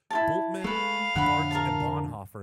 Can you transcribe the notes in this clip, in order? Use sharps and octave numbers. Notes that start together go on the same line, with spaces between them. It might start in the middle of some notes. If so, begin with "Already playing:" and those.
E4 F4 A5
G#3 A3 A4 B4 F5
F2 A2 D3 F#5 B5
A#4 A5